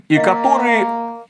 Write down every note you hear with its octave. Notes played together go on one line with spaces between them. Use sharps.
A#3 D#5 F5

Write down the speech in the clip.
И который